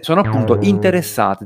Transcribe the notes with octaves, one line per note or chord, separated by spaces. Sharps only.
A2
G2
G#2